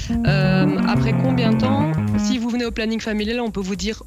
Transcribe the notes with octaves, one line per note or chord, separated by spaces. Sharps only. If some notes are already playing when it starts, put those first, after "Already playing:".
A#3
D3
F#3
D4
A#3
C3
F3
C3
A3
G#2
D#3
G#2
G#3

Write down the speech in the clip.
Euh, après combien de temps, si vous venez au planning familial, on peut vous dire,